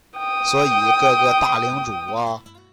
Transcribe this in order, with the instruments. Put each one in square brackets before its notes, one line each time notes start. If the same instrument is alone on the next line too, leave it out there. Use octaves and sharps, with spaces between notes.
[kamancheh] G5 D#6